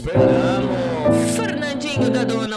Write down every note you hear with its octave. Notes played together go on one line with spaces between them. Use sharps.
C2 B2 G3 C4 C5
A2 E3 B3 D5
B2 A3 C4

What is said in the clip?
Fernando. Vamos. Fernandinho da dona,